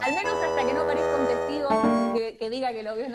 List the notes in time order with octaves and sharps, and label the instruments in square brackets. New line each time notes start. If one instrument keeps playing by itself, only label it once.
[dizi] A5
[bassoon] E2 [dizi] B5
[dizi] D#5
[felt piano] A3 [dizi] C#6
[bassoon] G3 [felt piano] A#3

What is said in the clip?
Al menos hasta que no aparezca un testigo que, que diga que lo vio en